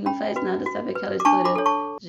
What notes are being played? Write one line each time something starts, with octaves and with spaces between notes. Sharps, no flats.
C#4 G5 B5
F#4 B4
F#4
B4
D6
D4 A5 C#6
B5 D6
A4 C#5
A5 C#6